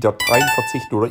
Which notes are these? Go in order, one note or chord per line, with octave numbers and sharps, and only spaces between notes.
B5
D6
A5
F#5
A5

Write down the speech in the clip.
Dateien verzichten oder